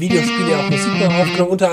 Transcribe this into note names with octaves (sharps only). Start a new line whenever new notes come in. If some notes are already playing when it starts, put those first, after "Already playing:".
A#3
A#3
G3
G3
F3
F3
D#3
F3